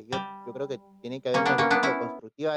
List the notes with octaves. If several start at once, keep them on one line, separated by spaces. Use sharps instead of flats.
G3
A#3 C#4
B3 D4
A#3 C#4
B3 D4
C#4 E4